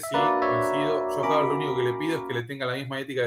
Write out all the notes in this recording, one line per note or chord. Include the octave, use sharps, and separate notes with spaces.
E5
A#3 D4 F#4 B4 D5
C#5 E5
C#4 F#4 A#4 B5 D6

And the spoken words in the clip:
Sí, coincido. Yo a Havertz lo único que le pido es que le tenga la misma ética